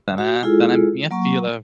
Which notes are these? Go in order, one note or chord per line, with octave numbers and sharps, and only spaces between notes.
F#4
G#3 E4 F4 G#4 A4
F#3 A#3 C#6